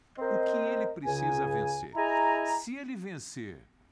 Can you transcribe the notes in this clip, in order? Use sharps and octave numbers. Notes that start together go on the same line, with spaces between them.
C4 A#4 C5 D#5
C#2 C#3 G#5
E4 G#4 D#5 G#5 A#5